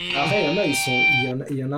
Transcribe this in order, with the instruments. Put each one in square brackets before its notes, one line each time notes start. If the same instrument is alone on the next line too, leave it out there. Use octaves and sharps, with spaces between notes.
[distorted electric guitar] G5 A#5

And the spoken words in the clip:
Après, il y en a, ils sont, il y en a, il y en a